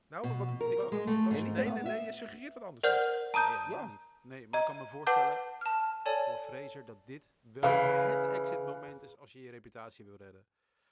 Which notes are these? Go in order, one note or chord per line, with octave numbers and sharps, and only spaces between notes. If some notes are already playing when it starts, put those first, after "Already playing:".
B2
A#4
G#3
A3
G#2
B3
E5
A#4 C5 D5 F#5 F6 G6
A5 A#5 D#6 G6
D#5 A#5
B4 F#5 A5 D6 G6
A5 F6
A4 C#5 D5 G#5 A5
C#3 E3 F5